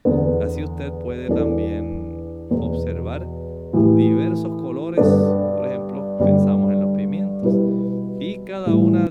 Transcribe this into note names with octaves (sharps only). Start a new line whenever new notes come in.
E2 D3 B3
E2 E3 B3 D4 A4
E2 B2 B3
A2 E3 A3 E4 G4
G2 D3 B3 D4 A4
G2 D3 G3 D4
B2 G3 E4 G4 B4
A2 E3 G3 E4